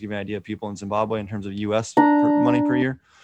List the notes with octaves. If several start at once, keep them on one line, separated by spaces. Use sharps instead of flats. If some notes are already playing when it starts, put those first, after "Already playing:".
D4 A#5